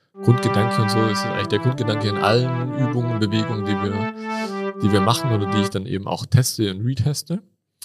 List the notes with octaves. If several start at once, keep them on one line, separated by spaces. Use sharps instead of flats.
G3 G4
E3 E4
D3 D4
G3 G4
E3 E4
D3 D4
E3 E4
E3 E4
G3 G4
A3 A4
A3 A4
G3 G4
G3 G4
E3 E4
G3 G4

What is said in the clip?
Grundgedanke und so ist es eigentlich der Grundgedanke in allen Übungen, Bewegungen, die wir, die wir machen oder die ich dann eben auch teste und reteste.